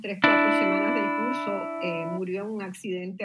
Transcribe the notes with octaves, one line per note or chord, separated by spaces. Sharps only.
D4 E4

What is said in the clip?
tres, cuatro semanas del curso, eh, murió en un accidente